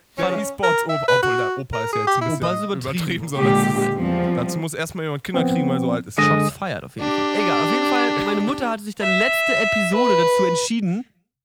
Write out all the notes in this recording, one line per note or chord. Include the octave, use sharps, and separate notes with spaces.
C#4
A#4
E5
B4
F#4
A#4
G#4
G4
E4
D#5
A#2 D3 G#3 G4
E2 F3 G3 C4
F3 B3 C4
D3 G#3 D#5
D4 G4
E5
B4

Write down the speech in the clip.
Der. E-Sports-Opa, obwohl der Opa ist ja jetzt ein bisschen Opa ist übertrieben, so, auf das ist. Dazu muss erstmal jemand Kinder kriegen, weil so alt ist Shots ja. feiert auf jeden Fall. Egal, auf jeden Fall, meine Mutter hatte sich dann letzte Episode dazu entschieden,